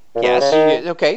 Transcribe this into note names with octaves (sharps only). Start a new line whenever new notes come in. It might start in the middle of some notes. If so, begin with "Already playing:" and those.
A#2
B2
C#3
D#3